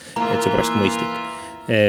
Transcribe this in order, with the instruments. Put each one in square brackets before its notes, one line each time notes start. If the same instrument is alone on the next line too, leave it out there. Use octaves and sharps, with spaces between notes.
[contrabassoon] E3 [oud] A#3 [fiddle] F4 E5 [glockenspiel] A#5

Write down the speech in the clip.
et see poleks ka mõistlik.